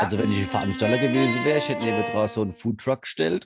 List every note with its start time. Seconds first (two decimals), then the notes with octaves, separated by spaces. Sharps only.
0.15 C4
0.48 C4
0.81 D#4
1.14 F4
1.46 D4
1.80 A#3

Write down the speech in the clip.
Also wenn ich ein Veranstalter gewesen wäre, ich hätte neben dran so einen Foodtruck gestellt